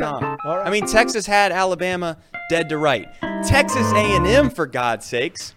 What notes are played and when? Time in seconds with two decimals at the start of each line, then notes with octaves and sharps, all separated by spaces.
0.21 C#3 D#4 A4 A5 C6
0.39 G#5 E6
0.82 C4 C#4 F4 G4 G5
2.34 F5
3.23 G3 D#4 E4
3.69 G#2 A3 D#4 B4 C5 D5 C6
4.04 C#2 C3 D4 F4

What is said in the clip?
not. All right. I mean, Texas had Alabama dead to right. Texas A&M for God's sakes.